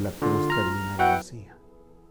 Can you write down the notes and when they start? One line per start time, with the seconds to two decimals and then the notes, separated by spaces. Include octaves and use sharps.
0.22 D3 F4
0.50 A#5 F6
0.99 B3 E4 F#4 F#5 G5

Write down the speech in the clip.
la cruz terminará vacía.